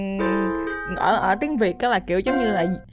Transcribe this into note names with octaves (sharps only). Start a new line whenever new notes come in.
E4 G#4 A4 C5 C6 A6
G#4 G6
B3
B3 F4 C5 F5 C7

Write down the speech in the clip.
ở ở tiếng Việt đó là kiểu giống như là